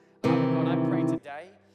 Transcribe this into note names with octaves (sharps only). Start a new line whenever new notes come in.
C3 D#3 E3